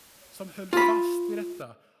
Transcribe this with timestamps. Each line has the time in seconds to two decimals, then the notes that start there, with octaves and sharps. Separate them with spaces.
0.73 F4 B5